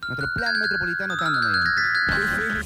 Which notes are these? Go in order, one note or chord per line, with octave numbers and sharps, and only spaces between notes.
F6
F#6
G6
F#6 G#6
G6
F#6
D#6
E6
F6
F#6
G6
F#6 G#6
G#6 A#6
A6 B6
F#6 G#6
G6